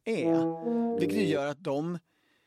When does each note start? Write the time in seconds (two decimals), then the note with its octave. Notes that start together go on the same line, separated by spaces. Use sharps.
0.20 E3
0.64 A#3
0.95 G2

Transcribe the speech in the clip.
är. Vilket gör att de